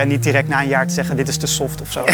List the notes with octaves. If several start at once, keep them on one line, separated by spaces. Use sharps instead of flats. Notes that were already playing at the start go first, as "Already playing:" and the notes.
Already playing: A#2
D#3
F3
D#3